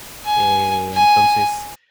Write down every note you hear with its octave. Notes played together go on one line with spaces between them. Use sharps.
G#5
G#5